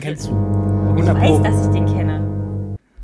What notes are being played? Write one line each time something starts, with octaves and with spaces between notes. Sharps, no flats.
G1 G#2